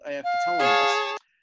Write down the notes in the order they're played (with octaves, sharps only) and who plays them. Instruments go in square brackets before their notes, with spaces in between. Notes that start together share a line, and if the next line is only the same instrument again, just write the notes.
[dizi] F5
[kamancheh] G#4 [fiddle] C#5 A5